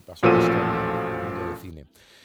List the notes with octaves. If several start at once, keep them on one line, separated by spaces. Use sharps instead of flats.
A1 A#2 F3 F#4 A4 D#7